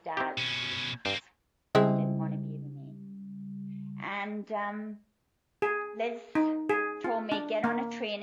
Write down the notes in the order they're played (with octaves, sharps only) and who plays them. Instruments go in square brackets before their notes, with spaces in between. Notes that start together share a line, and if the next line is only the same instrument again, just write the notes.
[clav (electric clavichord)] C4 E4 G4
[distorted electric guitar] B2 C#4
[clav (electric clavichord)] G2 [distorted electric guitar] A#3 C4
[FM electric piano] C#3 G3 [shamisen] G#3 C4 E4
[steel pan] G#4
D#4
G#4
F4
D4
A#3